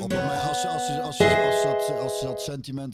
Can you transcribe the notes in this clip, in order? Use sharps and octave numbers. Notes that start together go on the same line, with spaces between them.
B3 C#5
G#4 B4 C5 D#5 E5